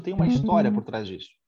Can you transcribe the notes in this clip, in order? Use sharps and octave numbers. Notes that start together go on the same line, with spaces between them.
E3
B3
C#3
A3
G#3